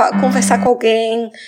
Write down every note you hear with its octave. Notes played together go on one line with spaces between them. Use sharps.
G2